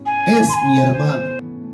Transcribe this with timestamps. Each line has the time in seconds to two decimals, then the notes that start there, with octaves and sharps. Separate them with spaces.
0.06 G#5
0.49 C6
0.54 G#5
0.93 C5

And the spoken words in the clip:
es mi hermana.